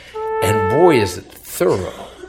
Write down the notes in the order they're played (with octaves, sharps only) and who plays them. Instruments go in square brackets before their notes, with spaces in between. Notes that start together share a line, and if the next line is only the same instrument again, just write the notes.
[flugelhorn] A4